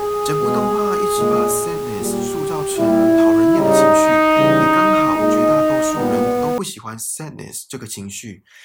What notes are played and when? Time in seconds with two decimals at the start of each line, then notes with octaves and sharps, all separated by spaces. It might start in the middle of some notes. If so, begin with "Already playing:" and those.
Already playing: G#4
0.38 B2 G#3
1.17 A#2 G#3
1.96 A#2 G3 G4
2.75 A#2 G3 E4
3.55 C#3 G3 D#4
4.35 C#3 E3 G3
5.14 A#2 G#3 D#4
5.94 A#2 G3 B3